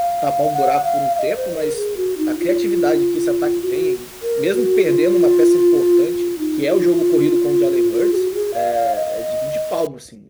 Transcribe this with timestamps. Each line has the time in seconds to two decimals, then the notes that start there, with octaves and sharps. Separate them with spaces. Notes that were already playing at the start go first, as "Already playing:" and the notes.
Already playing: F5
0.53 F#5
0.84 F5
1.15 F5
1.19 D#5
1.36 C5
1.56 A#4
1.76 G#4
1.97 F#4
2.18 D#4
2.39 F4
3.62 F#4
4.23 A#4
4.53 F#4
4.85 F4
6.08 F4
6.39 D#4
6.69 F4
7.93 F4
8.13 G#4
8.16 F#4
8.34 G#4
8.54 F5
8.75 F5
8.95 D#5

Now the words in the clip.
tapar um buraco por um tempo, mas a criatividade que esse ataque tem, mesmo perdendo uma peça importante, que é o jogo corrido com o Jalen Hurts, é, é digno de palmo, assim.